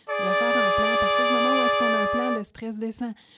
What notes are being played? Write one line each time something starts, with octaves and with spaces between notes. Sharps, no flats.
G#4 D5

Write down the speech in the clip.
de faire un plan. À partir du moment où est-ce qu'on a un plan, le stress descend.